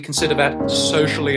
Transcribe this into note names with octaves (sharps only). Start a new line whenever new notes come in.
D#2 D#3
G#1 F#2 C#3 C#4
G#1 G#2 D#3